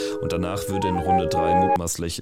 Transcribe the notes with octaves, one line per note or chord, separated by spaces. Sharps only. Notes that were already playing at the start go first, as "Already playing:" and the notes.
Already playing: D#4 G#4 B4
G#5
D#4 G4 A#4 C#5 A#5
G5
E5
G5
G#5